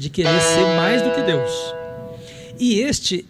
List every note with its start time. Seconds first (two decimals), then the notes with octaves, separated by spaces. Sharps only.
0.25 B4 E5